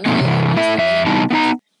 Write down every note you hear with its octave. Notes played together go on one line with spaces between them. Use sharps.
B2 F3 A3 A#3 C4 D#4
C3 E3
A3 E4 E5
F2 E5
C3 E3 G3 B3 D#4 A5
B3 D#4 A#5